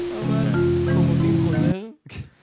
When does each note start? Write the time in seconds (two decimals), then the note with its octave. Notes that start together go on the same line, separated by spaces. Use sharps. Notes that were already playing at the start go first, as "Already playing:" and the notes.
Already playing: F4
0.21 C3 E3 G#3 C#4
0.54 F2 F4
0.87 C3 E3 G#3 C#4
1.20 G#2 E4
1.53 D#3 F#3 A#3 D4